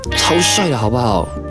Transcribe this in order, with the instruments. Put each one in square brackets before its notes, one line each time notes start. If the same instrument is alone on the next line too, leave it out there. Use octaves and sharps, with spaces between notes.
[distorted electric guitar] D#4 G#4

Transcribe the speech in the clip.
超帅的好不好？